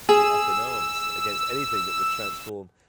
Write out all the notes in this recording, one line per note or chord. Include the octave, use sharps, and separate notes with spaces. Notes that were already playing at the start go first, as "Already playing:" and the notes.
G#4 E6